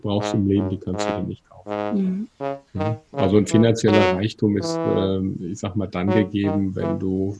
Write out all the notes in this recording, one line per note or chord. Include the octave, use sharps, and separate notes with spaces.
G#2
F#2
G#2
G#2
C#3
D#3
C#3
E3
F#3
E3
F#3
D#3
E3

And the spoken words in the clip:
brauchst im Leben, die kannst du dir nicht kaufen. Mhm. Also ein finanzieller Reichtum ist, ähm, ich sag mal, dann gegeben, wenn du